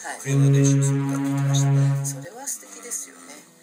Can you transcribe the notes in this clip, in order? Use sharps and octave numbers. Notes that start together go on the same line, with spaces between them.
C#3